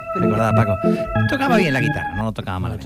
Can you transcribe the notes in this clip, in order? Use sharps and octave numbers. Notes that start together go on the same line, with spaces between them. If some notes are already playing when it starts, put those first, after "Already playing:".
Already playing: E5
F3 A3
A2
F3 A3
A2 G#5
F3 A3
D3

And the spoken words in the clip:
Recordar a Paco. Tocaba bien la guitarra, no lo tocaba mal.